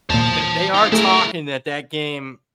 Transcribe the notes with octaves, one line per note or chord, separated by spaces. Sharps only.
D#2 A#2 C5 A5
D#4 F4
A3 E4 G#4 A#4